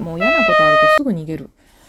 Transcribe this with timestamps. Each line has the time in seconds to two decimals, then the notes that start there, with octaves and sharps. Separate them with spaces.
0.21 E5
0.49 D#5